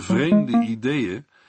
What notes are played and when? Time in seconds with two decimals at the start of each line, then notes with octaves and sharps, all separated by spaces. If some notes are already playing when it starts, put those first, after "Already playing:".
0.10 F#3
0.32 G#3
0.54 A#3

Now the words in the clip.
vreemde ideeën